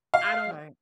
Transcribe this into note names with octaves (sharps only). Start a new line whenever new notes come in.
F5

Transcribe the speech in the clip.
I don't. Right.